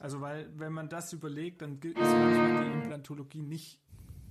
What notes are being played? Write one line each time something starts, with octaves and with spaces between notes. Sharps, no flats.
A2 D3 A#3 D#4 F4